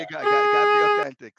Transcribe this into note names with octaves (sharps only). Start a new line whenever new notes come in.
G#4